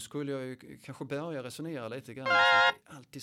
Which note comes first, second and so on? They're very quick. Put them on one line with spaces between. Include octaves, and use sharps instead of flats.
C5 F5 G#5 A#5